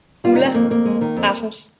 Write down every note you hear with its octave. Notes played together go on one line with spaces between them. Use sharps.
G3 F4
D#4
D#3
C4
F2 A#3
F2 A#3
G#3
D#3
F2